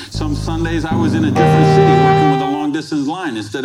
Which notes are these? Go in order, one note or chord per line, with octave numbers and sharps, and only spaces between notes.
G#1
G2 B2
D#2 G4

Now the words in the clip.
Some Sundays I was in a different city working with a long distance line instead